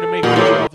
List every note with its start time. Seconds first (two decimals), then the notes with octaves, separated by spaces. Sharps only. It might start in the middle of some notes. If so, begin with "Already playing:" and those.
Already playing: A4
0.23 A#2 G4
0.36 A2